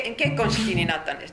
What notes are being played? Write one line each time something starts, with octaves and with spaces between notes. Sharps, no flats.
D3 C#4
C2 D3 G3 A3
A3
B1 B2 D#3 G3